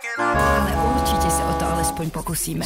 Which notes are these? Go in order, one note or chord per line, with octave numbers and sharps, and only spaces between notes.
A#2 D4 F4
C#2 G#3 A#3 C#5
E3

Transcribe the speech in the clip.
Ale určitě se o to alespoň pokusíme.